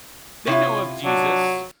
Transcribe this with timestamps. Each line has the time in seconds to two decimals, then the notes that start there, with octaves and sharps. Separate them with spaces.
0.47 C3 E4 F4 C#5
1.05 F#3 D4